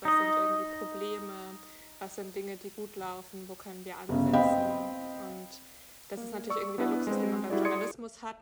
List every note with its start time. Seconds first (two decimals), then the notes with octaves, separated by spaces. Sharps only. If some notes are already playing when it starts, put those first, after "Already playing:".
0.05 D#4 D#5
4.09 G1 C#3
4.33 C4 D#5 F5 G5 B5
6.17 A#3
6.50 D5 C#6 E6
6.78 B3 D4 E4 B4 F#5
7.07 G#3 C4
7.50 G3 E4 F#4 G#4 D5
7.65 D5 C6 D#6 G#6 C#7